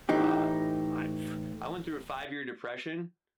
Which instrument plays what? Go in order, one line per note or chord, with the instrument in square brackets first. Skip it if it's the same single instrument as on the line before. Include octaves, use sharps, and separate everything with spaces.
[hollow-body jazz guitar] A2 E3 D#4 G4